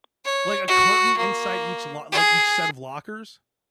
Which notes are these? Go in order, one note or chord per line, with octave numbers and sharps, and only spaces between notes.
C#5
F#4
A#3
G#4